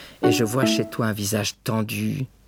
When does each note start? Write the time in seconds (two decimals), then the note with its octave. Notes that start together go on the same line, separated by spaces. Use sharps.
0.23 D4 F#4 F#5
0.62 A3 E4 E5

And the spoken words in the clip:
et je vois chez toi un visage tendu,